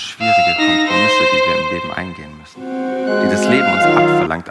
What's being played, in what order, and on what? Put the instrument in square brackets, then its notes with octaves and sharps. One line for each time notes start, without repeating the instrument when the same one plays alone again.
[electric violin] F5 E6
D#4 A#6
C5
[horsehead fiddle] C4 F#4
[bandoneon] G#3 F#6
[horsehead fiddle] F5
[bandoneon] D#3 F#3 F4